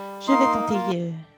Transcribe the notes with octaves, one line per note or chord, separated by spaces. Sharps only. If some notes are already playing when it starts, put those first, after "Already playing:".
Already playing: G3
A#3 D#4 C6
A#3 F4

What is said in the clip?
je vais tenter euh,